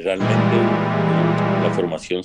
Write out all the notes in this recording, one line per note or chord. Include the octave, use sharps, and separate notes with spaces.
A#2 E3 G3 G#3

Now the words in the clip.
realmente el, la formación